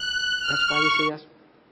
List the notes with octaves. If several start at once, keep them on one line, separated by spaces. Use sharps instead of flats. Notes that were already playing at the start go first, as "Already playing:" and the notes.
Already playing: F#6
F6
C#6